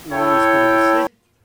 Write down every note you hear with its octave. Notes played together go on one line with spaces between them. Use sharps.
E4 A4 C#5 G5